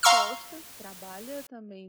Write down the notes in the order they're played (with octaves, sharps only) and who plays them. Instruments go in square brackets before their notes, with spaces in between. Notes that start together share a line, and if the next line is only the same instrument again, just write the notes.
[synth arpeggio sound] F5 A#5 C6 C#6 E6 F6